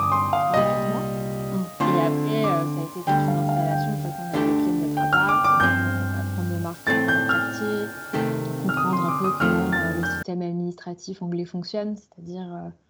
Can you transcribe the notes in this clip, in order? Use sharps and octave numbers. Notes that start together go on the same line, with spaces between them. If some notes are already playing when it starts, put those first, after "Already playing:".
Already playing: G2 F3 D6 D#6
C6
F5
C2 A#2 G3 D#5
D3 A3 C4 F4 C6
D6
D2 D3 G3 G5
F5
F5
G5
D2 D3 A3 D4 G4
G5
F6
D6
D6
G2 F3 C4 G6
A2 A3 C4 A6
G6
F6
C3 D#3 A3 C4 G4
F6
D#6
C6
D6
D#6
F2 D#3 A3 C4 F4 F6
A6
G6